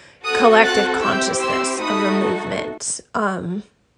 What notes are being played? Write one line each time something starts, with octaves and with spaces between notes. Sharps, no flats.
C4 F#4 A4 D#6 F#6
F#6 A6
C4 E4 G4 E6 G6
C6 E6
A3 D#4 F#4 A4 B5 D#6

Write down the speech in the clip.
collective consciousness of the movement um,